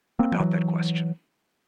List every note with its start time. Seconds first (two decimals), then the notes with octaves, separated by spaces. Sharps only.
0.19 A#3 C4
0.32 F3
0.40 E3 F#3